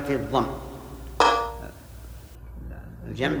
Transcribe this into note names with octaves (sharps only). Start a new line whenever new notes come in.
A#3 D4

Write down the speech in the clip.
في الضم. الجمع